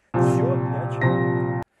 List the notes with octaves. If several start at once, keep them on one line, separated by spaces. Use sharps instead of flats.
C2 A#2 F3
C2 A#2 F3 A#6